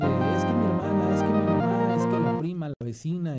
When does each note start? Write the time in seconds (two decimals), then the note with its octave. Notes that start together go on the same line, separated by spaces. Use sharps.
0.01 G2 F3 C4 D#4 F5
0.21 G5
0.80 G2 D#3 G3 A#3 D#4
1.10 F5
1.20 G5
1.34 D#5
1.47 D#5
1.60 A#2 F3 A#3 F5
1.70 G4
1.80 A#4
1.89 F5
2.00 C5
2.13 D#5
2.26 F5